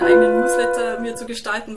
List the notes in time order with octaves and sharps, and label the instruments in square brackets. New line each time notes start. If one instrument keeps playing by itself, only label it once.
[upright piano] F4 B4